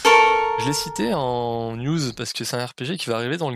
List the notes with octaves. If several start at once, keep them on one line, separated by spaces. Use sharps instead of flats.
A4 A#4 C#6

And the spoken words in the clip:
Je l'ai cité en news parce que c'est un RPG qui va arriver dans le